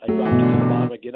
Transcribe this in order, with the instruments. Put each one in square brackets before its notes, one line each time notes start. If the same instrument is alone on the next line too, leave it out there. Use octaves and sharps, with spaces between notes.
[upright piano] F#3 [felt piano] A3
[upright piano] E3
[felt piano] B2
[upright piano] D3
[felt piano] B2
[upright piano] C3